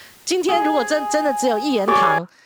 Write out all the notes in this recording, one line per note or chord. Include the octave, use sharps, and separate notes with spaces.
G#4
G#4 C#5 D5 D6